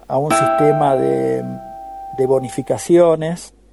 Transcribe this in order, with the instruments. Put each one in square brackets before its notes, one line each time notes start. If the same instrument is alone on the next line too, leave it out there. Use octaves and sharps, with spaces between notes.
[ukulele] E4 [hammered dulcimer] G5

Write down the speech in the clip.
a un sistema de, de bonificaciones